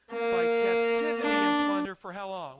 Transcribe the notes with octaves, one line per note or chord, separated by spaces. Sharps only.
A#3
D4